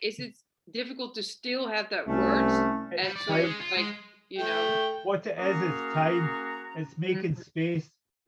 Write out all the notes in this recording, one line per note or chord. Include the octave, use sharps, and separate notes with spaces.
C2 A3 C#4
G3
D5
C#4
G#3
F4
G#3
A3 G5
A#3 C#4 F#4 G#4 A#5